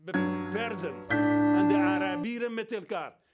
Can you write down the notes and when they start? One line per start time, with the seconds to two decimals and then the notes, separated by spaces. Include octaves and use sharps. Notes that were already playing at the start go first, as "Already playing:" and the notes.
0.14 G2 F#3 G#6
1.10 A2 D4 G6 B6